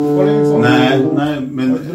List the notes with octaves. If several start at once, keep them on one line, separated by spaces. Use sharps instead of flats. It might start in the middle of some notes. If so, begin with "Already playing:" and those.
Already playing: D3
D3
C3
D#3